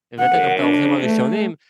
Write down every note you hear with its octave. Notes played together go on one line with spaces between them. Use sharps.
F#5
D4
A3